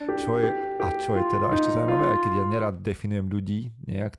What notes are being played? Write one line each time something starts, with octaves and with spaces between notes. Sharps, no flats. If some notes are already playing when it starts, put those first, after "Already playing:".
Already playing: D4
G4
G4
G4
F4
D#4
F4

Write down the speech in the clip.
čo je a čo je teda ešte zaujímavé, aj keď ja nerad definujem ľudí nejak